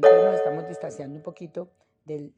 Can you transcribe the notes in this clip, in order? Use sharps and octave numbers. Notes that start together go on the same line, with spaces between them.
A4 C#5 D#5 F#5